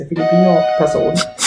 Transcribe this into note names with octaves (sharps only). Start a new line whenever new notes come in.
D#5 F#5